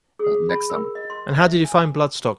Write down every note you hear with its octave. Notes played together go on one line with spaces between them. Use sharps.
G#4
B5
A#4
D#5
C6
E5
G#5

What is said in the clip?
uh, next summer. And how did you find Bloodstock?